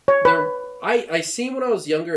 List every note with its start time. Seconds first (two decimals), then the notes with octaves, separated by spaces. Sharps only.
0.08 C#5
0.25 B4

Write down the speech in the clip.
there, I, I seen when I was younger.